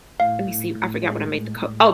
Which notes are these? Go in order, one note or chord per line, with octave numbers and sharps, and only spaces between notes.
A2 F5
A2
A2
G#3
A2
A2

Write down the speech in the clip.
Let me see. I forgot what I made the code. Oh,